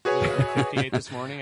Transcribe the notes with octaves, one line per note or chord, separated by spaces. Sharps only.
F#4 G#4 B4 C#5 G#5